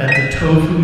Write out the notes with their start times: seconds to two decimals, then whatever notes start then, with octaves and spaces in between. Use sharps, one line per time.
0.08 A#6
0.12 D#7
0.15 B6